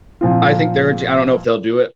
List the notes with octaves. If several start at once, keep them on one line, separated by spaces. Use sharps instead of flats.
A#2 F3 C4 F4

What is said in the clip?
I think they're, I don't know if they'll do it.